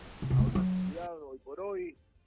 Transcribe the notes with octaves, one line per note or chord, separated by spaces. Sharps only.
C#3
C3
A3
B3
F#3